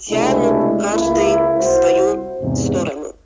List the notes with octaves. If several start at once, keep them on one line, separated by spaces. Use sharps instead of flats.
C#2 C3 G#3 A3 D4 E4
C#2 A#3 E4
C2 E4 F#4 C5
E2 G#2 C3